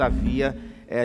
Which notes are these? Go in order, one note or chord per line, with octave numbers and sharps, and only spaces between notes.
B3
C4
F#3
A#3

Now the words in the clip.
havia é,